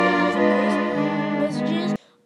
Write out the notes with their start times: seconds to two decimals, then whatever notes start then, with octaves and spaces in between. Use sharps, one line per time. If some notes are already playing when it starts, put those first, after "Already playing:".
Already playing: F#3 D4 F4 A#4 D5
0.35 G#3 D4 F4 B4 D#5
0.93 D#3 G#3 D4
1.51 D#3 G#3 B3